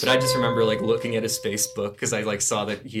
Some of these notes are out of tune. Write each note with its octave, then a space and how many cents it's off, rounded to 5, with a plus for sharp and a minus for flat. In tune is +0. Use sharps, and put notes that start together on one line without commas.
C5 -35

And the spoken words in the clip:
But I just remember like looking at his Facebook because I like saw that he